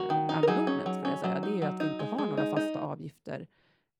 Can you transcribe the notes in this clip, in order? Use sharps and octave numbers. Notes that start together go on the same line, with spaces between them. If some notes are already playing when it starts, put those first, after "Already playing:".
Already playing: F#4 A#4
D#3
D#4
A#4
F#3 D#4 G#4
C#4
F#3
C#4
F#3
D#4
F#3
D#4
G#3
G#3
D#4
D#4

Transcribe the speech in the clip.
är med Nordnet skulle jag säga, det är ju att vi inte har några fasta avgifter